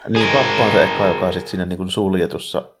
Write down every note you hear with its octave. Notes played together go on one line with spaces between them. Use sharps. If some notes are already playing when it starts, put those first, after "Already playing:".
G#4 A#4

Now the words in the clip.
Niin, pappa on se eka, joka sitten siinä niin suljetussa